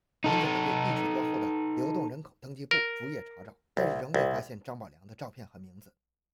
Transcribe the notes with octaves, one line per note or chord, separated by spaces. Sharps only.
D#4 A4
A#4
C2
C2